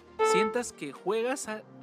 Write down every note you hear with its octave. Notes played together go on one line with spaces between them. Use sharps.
A4